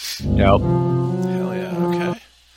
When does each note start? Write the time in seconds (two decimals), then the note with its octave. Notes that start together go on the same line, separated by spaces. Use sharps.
0.21 G1 C#2
0.62 C3 F3
1.06 F#3
1.74 F3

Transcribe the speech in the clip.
Yep. Hell yeah. Okay.